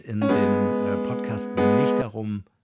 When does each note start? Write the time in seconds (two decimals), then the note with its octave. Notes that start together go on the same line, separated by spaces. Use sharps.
0.22 C#4
0.29 G#3 B3
1.57 G#3 B3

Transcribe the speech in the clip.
in dem äh, Podcast nicht darum,